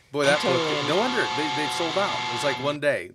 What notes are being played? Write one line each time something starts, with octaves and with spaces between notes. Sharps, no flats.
B2 F3